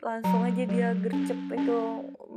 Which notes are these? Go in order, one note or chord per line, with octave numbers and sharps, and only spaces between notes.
F#3 A#5
F#3
C#4
C#4